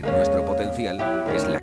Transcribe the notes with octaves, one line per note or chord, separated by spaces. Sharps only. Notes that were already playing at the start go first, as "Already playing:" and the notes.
G#3 A#3 C#4
F#3 E4 G4
D2 D#3 C#4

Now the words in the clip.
en nuestro potencial es la